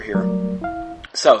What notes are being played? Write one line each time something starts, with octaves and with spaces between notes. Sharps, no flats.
F#3 G3 A3 A#4 D5
E4 F5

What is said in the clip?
here. So,